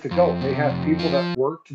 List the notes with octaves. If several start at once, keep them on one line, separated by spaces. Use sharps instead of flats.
F2
C3
F2
F3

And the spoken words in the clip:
to go. They had people that worked